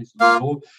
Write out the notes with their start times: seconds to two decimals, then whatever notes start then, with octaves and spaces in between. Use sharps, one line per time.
0.20 A#3 F4 F5